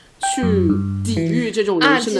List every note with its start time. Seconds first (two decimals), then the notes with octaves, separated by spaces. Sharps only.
0.23 G5
0.43 F#2
0.69 G2
1.17 E3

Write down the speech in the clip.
去抵御这种人生的。